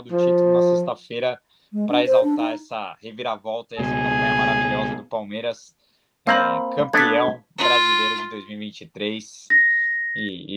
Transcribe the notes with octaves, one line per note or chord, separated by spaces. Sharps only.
F3
G#3
D4
C5
D4
D#4
C#2 B2 G#4
A#3 C4 F5 A#5 B5
B3 D4 A4 G#6 B6
F4
A#6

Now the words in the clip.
do título na sexta-feira para exaltar essa reviravolta e essa campanha maravilhosa do Palmeiras, é, campeão brasileiro de 2023. E,